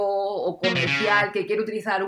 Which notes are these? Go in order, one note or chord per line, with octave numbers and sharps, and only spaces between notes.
A#3
C3
C#3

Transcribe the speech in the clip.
o comercial que quiere utilizar